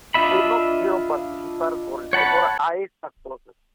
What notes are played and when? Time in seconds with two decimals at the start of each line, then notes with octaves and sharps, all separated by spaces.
0.14 D4 F4 D#5 E5 B5
2.13 C#5 F#5 A5 B5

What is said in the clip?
pues no quisieron participar por el temor a estas cosas.